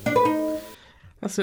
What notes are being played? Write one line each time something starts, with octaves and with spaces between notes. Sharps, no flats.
D4
B4
D#4